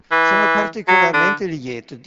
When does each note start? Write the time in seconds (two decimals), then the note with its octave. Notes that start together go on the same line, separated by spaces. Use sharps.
0.12 E3
0.88 F#3
1.14 D3